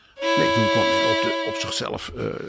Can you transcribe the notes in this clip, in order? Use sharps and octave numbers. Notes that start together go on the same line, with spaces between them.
E4 C#5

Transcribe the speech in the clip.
Nee, toen kwam men op, de, op zichzelf eh,